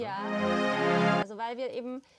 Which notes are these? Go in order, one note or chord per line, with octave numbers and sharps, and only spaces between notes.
F3 G#3 C4 D#5
C#3 F3 G#3 F5